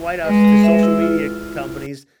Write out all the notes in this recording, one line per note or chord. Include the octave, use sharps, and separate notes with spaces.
G#3 B4
G#4
E5
E4
F4